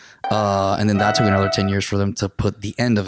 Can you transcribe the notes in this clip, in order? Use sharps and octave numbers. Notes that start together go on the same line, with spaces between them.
G5
D#5 E5 F#5